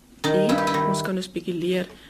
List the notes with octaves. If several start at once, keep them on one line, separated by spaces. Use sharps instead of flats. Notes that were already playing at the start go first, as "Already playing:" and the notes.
D#3 D#4
G2 E4
G4
E4
D#3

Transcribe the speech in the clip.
En ons kan spekuleer